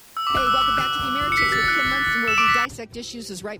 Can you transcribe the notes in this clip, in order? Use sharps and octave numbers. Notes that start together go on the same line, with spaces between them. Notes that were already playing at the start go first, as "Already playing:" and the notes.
E6
D6
F#6
E6
D6
F#6
C#7
B6
A6
F#6
E6 E7
D6 D7
B6